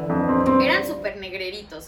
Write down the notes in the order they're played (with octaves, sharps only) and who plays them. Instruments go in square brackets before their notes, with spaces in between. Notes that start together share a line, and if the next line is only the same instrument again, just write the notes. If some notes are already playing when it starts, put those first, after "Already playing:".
Already playing: [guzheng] D3 E3
[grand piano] F2
C4
[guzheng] F3 G3 [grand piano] C4